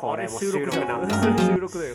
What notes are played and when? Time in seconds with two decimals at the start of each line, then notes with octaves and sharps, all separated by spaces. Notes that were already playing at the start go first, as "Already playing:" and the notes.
0.72 C#4 F#4
1.10 G2 A#4
1.22 A#3 G#4
1.38 F3 F#3 D#4